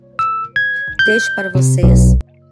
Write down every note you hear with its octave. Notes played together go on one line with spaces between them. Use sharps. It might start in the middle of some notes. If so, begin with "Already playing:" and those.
E6
G#6
G6
C3
B1